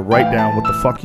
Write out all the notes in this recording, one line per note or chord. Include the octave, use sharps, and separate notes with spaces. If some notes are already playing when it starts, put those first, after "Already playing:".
A2 E3 G5
F5
G5
A5
E6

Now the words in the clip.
write down what the fuck